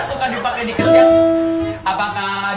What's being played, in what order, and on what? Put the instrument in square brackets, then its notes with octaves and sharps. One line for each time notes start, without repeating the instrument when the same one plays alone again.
[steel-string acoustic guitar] E4